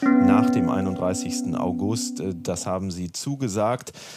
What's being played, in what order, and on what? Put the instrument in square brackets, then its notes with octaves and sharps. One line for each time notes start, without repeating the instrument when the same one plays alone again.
[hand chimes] B3 C#4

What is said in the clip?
nach dem 31. August. Das haben sie zugesagt.